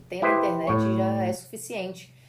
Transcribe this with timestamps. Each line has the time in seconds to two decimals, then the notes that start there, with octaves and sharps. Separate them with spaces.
0.22 E4 G4 B4 C5 D#5
0.67 A2 C#5